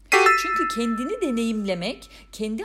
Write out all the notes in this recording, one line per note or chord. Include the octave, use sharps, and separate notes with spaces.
F#4 G4 A4 B6 C7 D#7
E6 A6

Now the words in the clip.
Çünkü kendini deneyimlemek, kendi